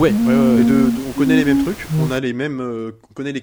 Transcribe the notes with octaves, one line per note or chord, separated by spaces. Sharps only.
G#3
A#3
C#4
C4
C#4
D#3